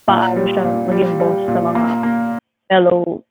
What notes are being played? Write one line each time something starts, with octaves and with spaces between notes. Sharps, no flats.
A#2
G3
A#2
G3
G3
A#2
A#3
A#3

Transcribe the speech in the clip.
paano siya maging boss sa mga fellow